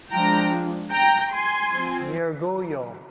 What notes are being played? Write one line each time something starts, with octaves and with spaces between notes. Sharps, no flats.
F3 G#3 D4 G5 A#5
G5 A#5
G#5 C6
F3 C4